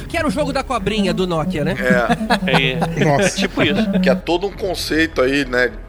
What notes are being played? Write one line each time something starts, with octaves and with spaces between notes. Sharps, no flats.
G2
F#3
E3
F#3
A3
G3
A3
F#3
D#3
F#3
C3
G3
F#3
E3
A3
G3
F#3
E3
D#3
E3
G3
G3
A3
G3
F#3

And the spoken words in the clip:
Que era o jogo da cobrinha do Nokia, né? É. É, Nossa. tipo isso. Que é todo um conceito aí, né?